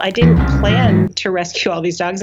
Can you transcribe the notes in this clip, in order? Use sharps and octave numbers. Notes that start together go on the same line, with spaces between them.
E2 E3
C2 F2 C#3 G3
A#2 F3
G#2 E3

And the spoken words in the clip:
I didn't plan to rescue all these dogs.